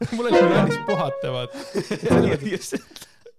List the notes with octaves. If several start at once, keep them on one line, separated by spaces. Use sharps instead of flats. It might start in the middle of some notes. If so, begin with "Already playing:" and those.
D#4 F4 B4 C5
D3 G3 A#3
A#4
C#5
E2 G2 B2 F3 G3